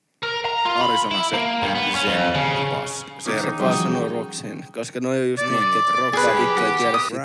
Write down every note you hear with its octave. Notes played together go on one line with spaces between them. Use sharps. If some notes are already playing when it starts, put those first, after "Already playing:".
A#4
A#5
F4
B5
E4
A#3
G2
B3
C#4
F2
C#3
D#3 A#3 C#4 D#4
C#3 E3 F3 G3 D#4 F#4 G5
D5
G#4 B4
G4
F#5
D#6